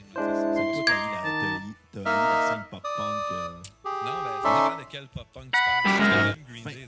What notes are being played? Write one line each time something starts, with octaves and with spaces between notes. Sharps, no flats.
G#3 D4 E4 C5
C6
D#5 A#5 D6 G#6
D#3 A5
A#3 D#4 D#5 E5 F6
D5 D#6
G4 G#4
C#4 D#4 A4 D5 E5 C6
F#5 B5
F#2 G3 G4
F#2 G#3 A#4
G#2